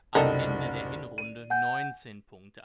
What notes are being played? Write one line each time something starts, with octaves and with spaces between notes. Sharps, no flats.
F#1 C2 D#3 A4 A#4 D5
D#7
F#5 G#5 G6